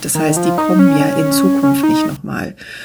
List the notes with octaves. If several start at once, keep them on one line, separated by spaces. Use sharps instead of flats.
D#3
F3
D#4
C#4
C#4
C#4
D#4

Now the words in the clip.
Das heißt, die kommen ja in Zukunft nicht nochmal.